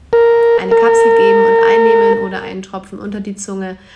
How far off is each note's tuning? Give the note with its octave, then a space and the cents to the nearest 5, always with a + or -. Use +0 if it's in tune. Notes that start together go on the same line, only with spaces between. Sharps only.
A#4 +0
A#4 -30